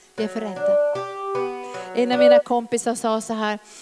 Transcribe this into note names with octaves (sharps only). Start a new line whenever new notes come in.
F#3
D4
G4
B3
F#3
D4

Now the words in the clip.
Vi är för rädda. En av mina kompisar sa så här,